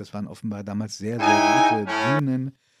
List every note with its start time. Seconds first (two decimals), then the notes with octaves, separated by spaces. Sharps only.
1.19 C#3 D#4 E4 G5 G#5
1.87 A2 C#4